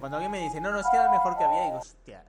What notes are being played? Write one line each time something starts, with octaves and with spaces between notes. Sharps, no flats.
G#5
F6
F5 F#5 B5
C#5 D#5 G5 A5